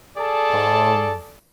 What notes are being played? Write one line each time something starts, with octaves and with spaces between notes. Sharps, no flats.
G#4 A4 D5 A5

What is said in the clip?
Um,